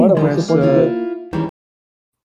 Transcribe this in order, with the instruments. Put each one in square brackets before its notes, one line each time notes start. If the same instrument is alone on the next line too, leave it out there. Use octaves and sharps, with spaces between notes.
[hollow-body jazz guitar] F3 G3 G#3
A#3
[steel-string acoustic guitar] E4 F4
[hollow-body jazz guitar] D#3 G3 [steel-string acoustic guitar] E3 G#3 C#4